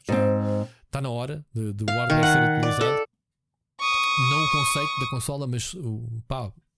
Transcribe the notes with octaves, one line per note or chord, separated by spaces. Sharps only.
G#2 C4
F5
D#3
F#5
D5
A4
C#6 D#6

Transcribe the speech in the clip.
já está na hora de, de o hardware ser atualizado. Não o conceito da consola, mas o pá,